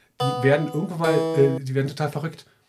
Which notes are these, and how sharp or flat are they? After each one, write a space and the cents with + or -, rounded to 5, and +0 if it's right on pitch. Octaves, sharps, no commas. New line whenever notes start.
B3 +10
E3 -30